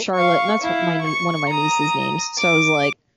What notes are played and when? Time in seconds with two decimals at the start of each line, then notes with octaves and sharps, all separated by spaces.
0.15 F5 C#6
0.61 E4 F5
1.02 C#6 C#7
1.49 A#5 D#6
2.38 D6